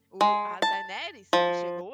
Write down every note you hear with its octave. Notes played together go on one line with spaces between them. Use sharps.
G#3
A5
F3